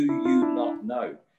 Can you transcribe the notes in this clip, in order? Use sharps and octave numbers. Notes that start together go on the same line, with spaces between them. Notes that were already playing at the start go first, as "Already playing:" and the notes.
D4 E4
D#4 F4
D4 E4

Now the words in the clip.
you not know